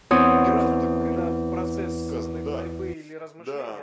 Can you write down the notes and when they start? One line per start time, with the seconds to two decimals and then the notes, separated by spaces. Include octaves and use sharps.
0.11 E2 C4 C#5 C6 D#6